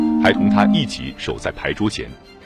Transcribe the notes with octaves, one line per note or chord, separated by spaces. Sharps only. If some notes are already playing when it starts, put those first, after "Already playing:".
Already playing: A#3 D#4
G#3 C4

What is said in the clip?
还同他一起守在牌桌前。